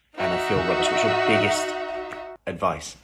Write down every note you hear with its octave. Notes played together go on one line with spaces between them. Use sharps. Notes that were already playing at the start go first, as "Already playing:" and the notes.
D#4 F#4 E5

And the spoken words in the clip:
and I feel rubbish. What's your biggest advice?